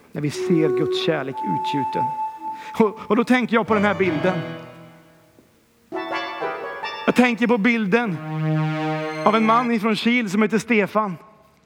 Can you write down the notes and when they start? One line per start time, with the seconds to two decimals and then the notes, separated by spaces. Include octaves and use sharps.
0.33 F#4
1.33 A5
3.66 G2 D#3 D5
4.01 B2 D#3 E3
5.92 E4 F#4 E5 A5
6.11 C#5 F5 A5 B5 C#6 D6
6.41 G4 G#4 A#4 B4 E5 G5
6.63 C#5
6.83 A5 A#5 D6
8.00 D#3
8.92 C7
9.33 G#5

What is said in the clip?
När vi ser Guds kärlek utgjuten. Och, och då tänker jag på den här bilden. Jag tänker på bilden av en man från Kil som heter Stefan